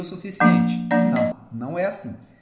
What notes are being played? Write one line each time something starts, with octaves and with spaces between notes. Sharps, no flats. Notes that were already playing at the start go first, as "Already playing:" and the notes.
F3 A#3 D4
F3 A#3 D4 D5
D#5